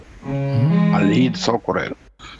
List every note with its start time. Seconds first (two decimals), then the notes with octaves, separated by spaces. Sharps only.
0.25 C#3
0.70 G#3
1.15 F#3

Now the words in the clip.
Mm, Alid sau Corel.